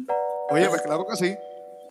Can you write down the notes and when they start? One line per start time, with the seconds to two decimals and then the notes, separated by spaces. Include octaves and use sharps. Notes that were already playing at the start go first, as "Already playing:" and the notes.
0.08 B4 D5 F#5 A#5
0.49 B4 D5 F#5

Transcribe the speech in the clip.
Oye, pues claro que sí.